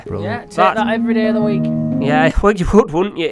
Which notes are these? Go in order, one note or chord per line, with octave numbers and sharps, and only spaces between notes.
G#4
A#3
D#5
D#3
C4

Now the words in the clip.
Yeah, Brilliant. take That- that every day of the week. Yeah, well, you would, wouldn't you?